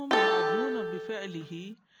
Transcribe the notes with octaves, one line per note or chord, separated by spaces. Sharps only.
G4 A4